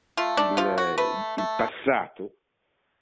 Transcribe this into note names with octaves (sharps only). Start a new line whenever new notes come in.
A3 F4
D4
F3 F4
F#4
A3 B4
A3